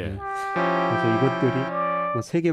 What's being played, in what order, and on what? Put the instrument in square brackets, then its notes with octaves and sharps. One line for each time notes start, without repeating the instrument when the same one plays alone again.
[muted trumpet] G4
[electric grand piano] F3 [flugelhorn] C#4 [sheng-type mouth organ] E4 G5
[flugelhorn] C#4
[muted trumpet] D5